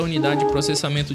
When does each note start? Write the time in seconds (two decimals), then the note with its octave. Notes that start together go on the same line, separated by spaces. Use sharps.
0.16 D#4
0.22 G#4
0.28 D4
0.34 G#4